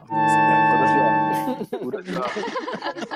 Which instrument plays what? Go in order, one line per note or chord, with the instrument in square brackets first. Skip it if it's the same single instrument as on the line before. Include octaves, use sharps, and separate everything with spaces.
[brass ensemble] A2 D#3 D#4 C#5 G5 A5